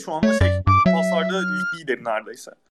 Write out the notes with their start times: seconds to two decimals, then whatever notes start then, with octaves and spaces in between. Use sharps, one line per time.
0.23 A3 C#5
0.41 F#2 D5
0.67 G2 D6
0.86 F#3 E5
1.36 F6